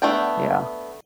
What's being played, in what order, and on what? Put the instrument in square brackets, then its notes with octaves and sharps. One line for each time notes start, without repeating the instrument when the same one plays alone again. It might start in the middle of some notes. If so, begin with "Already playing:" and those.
[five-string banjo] A3 B3 D4 G5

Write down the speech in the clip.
Yeah.